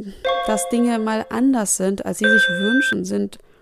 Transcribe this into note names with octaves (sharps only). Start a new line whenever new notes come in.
C5 F5 C#6
C5 G6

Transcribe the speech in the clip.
dass Dinge mal anders sind, als sie sich wünschen, sind